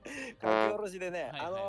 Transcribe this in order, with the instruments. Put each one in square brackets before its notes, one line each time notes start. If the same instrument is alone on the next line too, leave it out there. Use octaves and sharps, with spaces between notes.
[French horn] A2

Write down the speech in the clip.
書き下ろしでね、はいはいはい